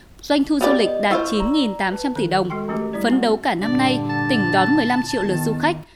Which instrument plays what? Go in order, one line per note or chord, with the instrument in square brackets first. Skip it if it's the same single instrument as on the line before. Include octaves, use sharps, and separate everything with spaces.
[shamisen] B3 G4 D5
[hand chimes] D#5
[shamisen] E4 F4 C5 [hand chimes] C#6 E6
[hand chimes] D5 A#5
[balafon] B4 A5
D#3 C5
G#3 F#4 A4 G5 C6
E3 A3 C#4 G4 A#4
G3 E4 D5
B3 C#4 F#4
[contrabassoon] G2 [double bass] A#2 D3 [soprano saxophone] D5
[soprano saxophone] A5
[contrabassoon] E2 [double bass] D#3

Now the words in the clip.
doanh thu du lịch đạt 9.800 tỷ đồng. Phấn đấu cả năm nay, tỉnh đón 15 triệu lượt du khách,